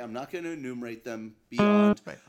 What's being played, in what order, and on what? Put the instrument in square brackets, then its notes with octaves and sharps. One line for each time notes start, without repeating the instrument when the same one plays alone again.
[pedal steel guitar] G#3